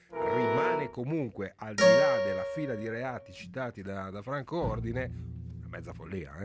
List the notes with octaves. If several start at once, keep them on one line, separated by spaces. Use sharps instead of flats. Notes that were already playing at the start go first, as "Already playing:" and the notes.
B1 B2 E3 A4 A#4
A#4 C#5
A#1 E2